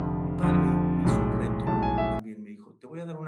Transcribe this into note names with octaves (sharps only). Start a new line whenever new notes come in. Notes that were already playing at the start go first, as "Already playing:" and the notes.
Already playing: F1 F2 D3 F3
F1 F2 D3 F3
B1 A2 G#3
B1 A2 G#3 A5
G#5
E5